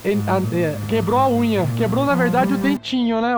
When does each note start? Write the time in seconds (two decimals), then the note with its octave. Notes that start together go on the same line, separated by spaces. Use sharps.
0.13 G#2
0.41 A#2
0.69 G#2
1.55 A#2
2.10 F3
2.39 G3